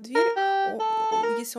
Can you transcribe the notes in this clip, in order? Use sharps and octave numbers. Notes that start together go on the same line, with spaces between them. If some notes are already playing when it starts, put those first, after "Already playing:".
A#4
G4
A4
A4
A#4